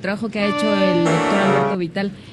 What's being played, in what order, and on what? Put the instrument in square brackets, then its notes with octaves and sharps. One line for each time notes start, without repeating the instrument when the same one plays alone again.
[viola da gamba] D4 [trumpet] D5
[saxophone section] E3 F#3 A#3 [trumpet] A3
[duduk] C#3 [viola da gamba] G3